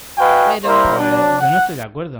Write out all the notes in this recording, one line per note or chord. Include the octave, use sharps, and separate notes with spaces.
F#4 B4 D#5 F5 G5 G#5
A#3 E4 A#4 C5
D4
F#5